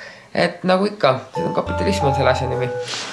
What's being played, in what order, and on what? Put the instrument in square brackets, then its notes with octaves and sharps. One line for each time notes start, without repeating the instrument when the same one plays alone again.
[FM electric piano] B4 A5
[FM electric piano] F2 F6 [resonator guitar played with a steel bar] D4
[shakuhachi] G5 [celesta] G#5
[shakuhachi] B4